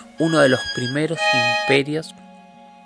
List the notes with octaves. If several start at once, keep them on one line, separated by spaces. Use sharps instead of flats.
G#6
D#5 G#5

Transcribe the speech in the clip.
uno de los primeros imperios